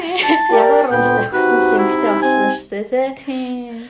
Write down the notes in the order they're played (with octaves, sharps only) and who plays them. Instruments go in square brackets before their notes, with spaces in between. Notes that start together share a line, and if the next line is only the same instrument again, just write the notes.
[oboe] A5
[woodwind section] G4 D5 [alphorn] A#4
[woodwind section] D2 A#2 [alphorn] B3 [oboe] G5
[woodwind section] C3 D#4 [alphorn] F#4 [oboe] B4
[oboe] E4
[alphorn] C4 [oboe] G#5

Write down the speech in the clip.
ягор унж давхсан л эмхтэй болсон шүү дээ те.